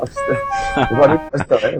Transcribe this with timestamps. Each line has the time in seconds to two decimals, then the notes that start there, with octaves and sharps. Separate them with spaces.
0.17 C#5
0.52 G5
0.93 D#4